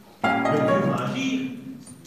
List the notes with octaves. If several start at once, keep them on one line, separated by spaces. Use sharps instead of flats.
A#2 G3 A#3 C#4 F5
D#5
C#5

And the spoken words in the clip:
ben Dieu va agir.